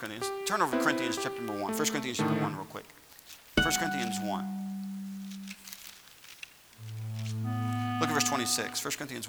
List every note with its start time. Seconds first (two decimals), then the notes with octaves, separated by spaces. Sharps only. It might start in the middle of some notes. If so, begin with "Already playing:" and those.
0.21 G4
0.73 B3 C4 E4 B4
1.17 G4
1.69 A3
2.19 A2 D3 D#3 A3
3.57 G3 F#5
6.76 A2
7.43 B3